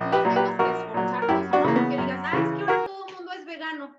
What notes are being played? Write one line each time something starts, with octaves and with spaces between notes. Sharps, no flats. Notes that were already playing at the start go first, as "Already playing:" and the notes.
Already playing: A#1
G4 B4
A#2 F#3
G4 B4
A#1 F#4 A#4
A#2 F#3
A#4
F#2 E4 G4
D4 F#4
C#3 E3 A#3
B3
F#2
C#3 E3
F#4 A#4